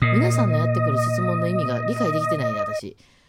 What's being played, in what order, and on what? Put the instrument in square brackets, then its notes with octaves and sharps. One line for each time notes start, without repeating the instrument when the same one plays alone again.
[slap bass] A#2 [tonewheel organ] D#5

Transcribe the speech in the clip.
皆さんのやってくる質問の意味が理解できてないね、私。